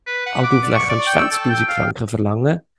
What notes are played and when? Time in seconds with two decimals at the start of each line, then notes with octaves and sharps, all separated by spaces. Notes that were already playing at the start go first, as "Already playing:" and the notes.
0.07 B4
0.26 F#5
0.44 D6
0.63 D5
0.75 C#6
0.90 D5
1.07 G5
1.19 E6
1.31 A4
1.50 G5
1.68 F5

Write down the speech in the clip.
auch du vielleicht 20.000 Franken verlangen